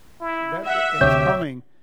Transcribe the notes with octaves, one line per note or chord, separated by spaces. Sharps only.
E4
E5 F#5
D2 C3 G4 C#5 G6